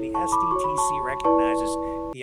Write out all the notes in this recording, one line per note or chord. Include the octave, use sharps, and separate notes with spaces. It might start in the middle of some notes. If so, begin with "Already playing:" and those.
Already playing: E4 A4 C#5
A5 C#6
B5 D6
F#4 C#5 C#6
B5
A5 C#6
E4 B4 D5 A5 C#6